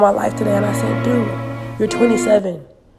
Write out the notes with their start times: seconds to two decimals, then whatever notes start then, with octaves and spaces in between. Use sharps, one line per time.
0.13 A#2 C#4 E4
1.87 B2 F4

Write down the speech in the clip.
my life today and I said, dude, you're 27.